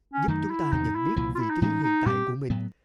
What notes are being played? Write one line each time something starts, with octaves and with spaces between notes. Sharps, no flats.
C#4
F#2 D#3 F#3 A3 D#4
E4
E2 C3 D#3 D#4
E4
C2 A#2 F3 E4
F4
E4
D#4
A2 E3 G#3 C#4 D#4
D#4
A#2 G3 C4 G4
A2 F#3 B3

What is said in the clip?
giúp chúng ta nhận biết vị trí hiện tại của mình